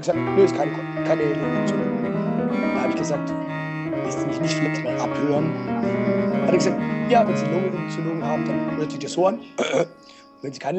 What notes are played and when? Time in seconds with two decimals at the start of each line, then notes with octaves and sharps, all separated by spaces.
0.12 B2 E4
0.27 G4
0.40 E4
0.60 D#3
0.96 D#4
1.07 E4
1.20 E4
1.31 D#4
1.43 B3
1.55 G#3
1.67 G3
1.79 B3
1.91 A#3
2.03 E3 G3
2.14 G#3
2.26 A#3
2.38 B3
2.50 G3 C#4
2.63 D#4
2.75 G4
2.85 E4
2.97 E3 D#4
3.14 C#4
3.29 D#4
3.46 D#3
3.85 E4
3.92 C#3 D#4
4.04 G4
4.17 E4
4.28 E4
4.40 D#3 D#4
4.87 C#3 D#4
5.05 D#4
5.11 C#4
5.36 B2 G3
5.67 A#3
5.82 B2 G3
5.94 G#3
6.07 G3
6.18 G#3
6.30 C#3 A#3
6.42 C#4
6.54 D#4
6.66 A#3
6.78 D#3 A#3
6.89 G#3
7.02 G#3
7.14 G#3
7.25 C#3 G#3
7.73 D#3
8.21 D#3 A#3
8.36 E4
8.52 D#4
8.68 C#4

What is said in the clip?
gesagt, nö, ist keine, keine Lungenentzündung. Da habe ich gesagt, willst du mich nicht vielleicht mal abhören? Hat er gesagt, ja, wenn Sie Lungenentzündung haben, dann hört sich das so an. wenn Sie keine